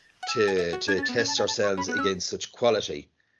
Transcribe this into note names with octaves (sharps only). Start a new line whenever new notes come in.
F#5
G#5 E6
G#5
E5
F#4
D4 G#6
C#4
A6
B3
C#4 G#6
A5
G#5
A5
C#6
C#4 B5
B3
F#6
C#4 E6